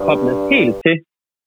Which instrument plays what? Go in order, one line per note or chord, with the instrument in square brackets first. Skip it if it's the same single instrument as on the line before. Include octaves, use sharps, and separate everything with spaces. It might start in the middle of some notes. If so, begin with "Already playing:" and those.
Already playing: [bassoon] G2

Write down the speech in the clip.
koblet helt til,